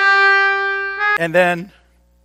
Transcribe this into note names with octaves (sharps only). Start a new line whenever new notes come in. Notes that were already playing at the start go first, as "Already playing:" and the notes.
Already playing: G4
G#4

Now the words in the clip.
And then